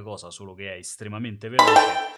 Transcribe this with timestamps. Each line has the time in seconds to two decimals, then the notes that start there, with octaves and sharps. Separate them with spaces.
1.59 B5
1.67 A4
1.76 G5